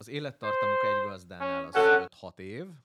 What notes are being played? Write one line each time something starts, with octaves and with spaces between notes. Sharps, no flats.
C5
C#4
C#4 A4 F#5